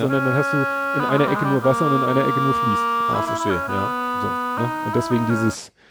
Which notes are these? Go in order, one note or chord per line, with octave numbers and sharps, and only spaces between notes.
C#4
B3
G#3
A#3
G3
G#3
G3
A#3
A#3
E4
E4
E4
C#4
B3
D#4
E4
D#4
C#4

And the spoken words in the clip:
sondern dann hast du in einer Ecke nur Wasser und in einer Ecke nur Vlies. Ah, verstehe, ja. So, ne? Und deswegen dieses,